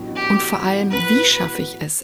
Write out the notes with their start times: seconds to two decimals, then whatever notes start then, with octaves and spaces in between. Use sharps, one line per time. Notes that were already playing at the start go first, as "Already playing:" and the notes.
Already playing: A1 A2 F#3 B3 D4
0.16 G4
0.90 B4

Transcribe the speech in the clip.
und vor allem, wie schaffe ich es?